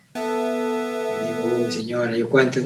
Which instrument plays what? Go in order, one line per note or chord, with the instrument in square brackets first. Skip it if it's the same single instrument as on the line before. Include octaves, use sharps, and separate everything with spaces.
[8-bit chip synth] B3 [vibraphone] A4 A5 [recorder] E5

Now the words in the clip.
Y le digo, uy, señora, ¿yo cuántos?